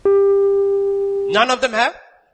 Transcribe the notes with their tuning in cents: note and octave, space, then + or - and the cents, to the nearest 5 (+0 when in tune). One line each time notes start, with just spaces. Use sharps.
G4 +20